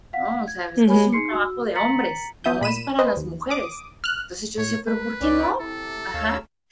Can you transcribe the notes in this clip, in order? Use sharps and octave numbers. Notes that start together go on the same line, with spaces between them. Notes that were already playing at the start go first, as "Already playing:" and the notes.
F5 F#5 B6
G#6
G4 C#5 G#5 B5
D#4 G#4 C6 C7 C#7
F#4 E6
A#5 A6 B6 C#7 F#7
E3 B3 E5 D#6 G6
A#2 B5 D#7 E7
B4 C5 D#5
D#2
D6 D#6
F6 F#6
A2 C#5
G#3 B4
C#2 B3 C#4 D5
C3 E4 A4
D#2 C#5 F5 E6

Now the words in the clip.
¿no? O sea, esto es un trabajo de hombres, no es para las mujeres. Entonces yo decía, pero ¿por qué no? Ajá.